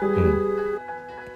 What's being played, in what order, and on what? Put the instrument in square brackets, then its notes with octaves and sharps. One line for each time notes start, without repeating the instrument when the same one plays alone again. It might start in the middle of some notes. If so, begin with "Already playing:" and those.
[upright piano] G3 [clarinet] G#4
[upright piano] G3